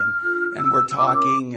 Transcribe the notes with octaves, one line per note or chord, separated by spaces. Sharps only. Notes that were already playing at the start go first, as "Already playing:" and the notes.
Already playing: F6
D4 F4 A4
E6
C#4 F4 A#4 C#5 D6
E6
D6